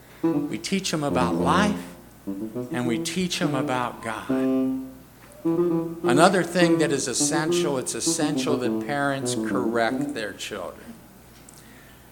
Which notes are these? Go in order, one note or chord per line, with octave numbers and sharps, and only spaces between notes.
E3
D3
F2
F2
E2
F2
G2
A2
B2
E3
E3
D3
C3
E3
F3
E3
F3
E3
D3
E3
F3
E3
D3
C3
B2
A2
B2
A2
G2
A2
C3
D3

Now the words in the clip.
We teach them about life and we teach them about God. Another thing that is essential, it's essential that parents correct their children.